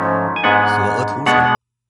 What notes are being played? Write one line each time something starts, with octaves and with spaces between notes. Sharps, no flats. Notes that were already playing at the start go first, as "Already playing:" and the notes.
Already playing: G#2 F3 A3 C#4
G#5
G#2 G#3 B3 D4 F#5
B2 G#3 B3 D4 F#5